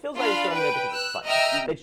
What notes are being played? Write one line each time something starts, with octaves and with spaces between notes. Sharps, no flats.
D4 F4 F5 B5
B4 G5
E6 F#6
D#5 E5 G5 A#5 E6 F6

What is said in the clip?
feels like it was thrown in there because it's funny. It's